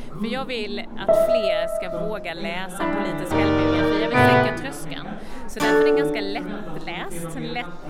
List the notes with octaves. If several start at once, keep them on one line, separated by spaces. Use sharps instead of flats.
D#5 E5
D4 E4 B5
F#1 D#4 G4 A#4 D5
G6
D1 C3 A3 B3 D7
D4 F#4 A4 C#5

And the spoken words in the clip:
För jag vill att fler ska våga läsa en politisk självbiografi. Jag vill sänka tröskeln. Så därför är den ganska lättläst, lätt,